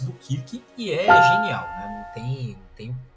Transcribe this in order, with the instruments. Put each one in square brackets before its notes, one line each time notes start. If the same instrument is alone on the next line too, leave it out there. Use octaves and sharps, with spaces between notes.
[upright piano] F5 A5 F6